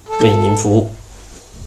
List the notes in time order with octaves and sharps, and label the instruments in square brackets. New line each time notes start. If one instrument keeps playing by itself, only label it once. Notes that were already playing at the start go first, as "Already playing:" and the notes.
[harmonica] A4